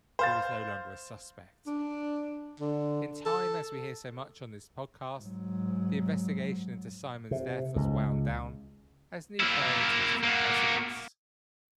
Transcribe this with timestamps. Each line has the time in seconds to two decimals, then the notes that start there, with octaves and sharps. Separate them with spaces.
0.19 C5 F5 A6
1.67 D4
2.60 D3
3.26 A4
5.19 G#2 F#3
7.31 C3
7.76 C#2
9.40 A#3 E4
10.23 A#3 F#4